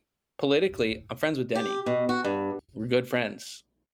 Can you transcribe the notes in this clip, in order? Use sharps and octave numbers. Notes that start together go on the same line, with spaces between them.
G4
B2
F#4
G2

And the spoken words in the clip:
Politically, I'm friends with Denny. We're good friends.